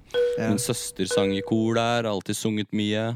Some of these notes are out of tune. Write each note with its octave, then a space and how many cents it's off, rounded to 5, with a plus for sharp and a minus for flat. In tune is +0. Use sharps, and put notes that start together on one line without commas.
B4 -30
B4 -35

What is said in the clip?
Mm. Ja. Min søster sang i kor der, har alltid sunget mye.